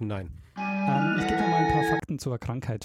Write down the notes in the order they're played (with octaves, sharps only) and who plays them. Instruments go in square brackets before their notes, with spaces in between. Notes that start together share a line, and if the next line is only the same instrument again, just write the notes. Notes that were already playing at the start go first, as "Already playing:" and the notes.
[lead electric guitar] G3 [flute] G#5
[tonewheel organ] E3 D#4 F6 [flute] F#6
[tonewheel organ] E3 A4 A#6 [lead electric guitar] B4 [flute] F#5
[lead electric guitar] G#5
[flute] G#6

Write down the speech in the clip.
Nein. Ähm, ich gebe dir mal ein paar Fakten zur Krankheit.